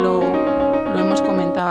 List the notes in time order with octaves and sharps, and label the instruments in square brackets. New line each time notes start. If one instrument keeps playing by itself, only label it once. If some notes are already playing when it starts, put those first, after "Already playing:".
Already playing: [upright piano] A#3 C4 [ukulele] F#4
[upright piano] C#4
D#4
C#4
C#4
D#4
C#4
D#4
C#4
D#4
C#4